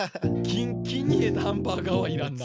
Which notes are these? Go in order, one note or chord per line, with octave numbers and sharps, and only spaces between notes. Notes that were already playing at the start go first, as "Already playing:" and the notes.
A#1 A#2 F3
F1 F2 F3 D#4 G4
A#2 A#3 F4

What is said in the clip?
キンキンに冷えたハンバーガーはいらんな。